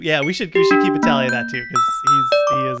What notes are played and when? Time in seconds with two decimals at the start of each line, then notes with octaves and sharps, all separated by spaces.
0.22 C#7
0.55 G4
0.71 D4
1.03 A#3
1.29 G6
1.54 B6
1.76 E6
2.07 E6
2.32 D5
2.47 D6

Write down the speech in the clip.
Yeah, we should we should keep a tally of that too because he's he is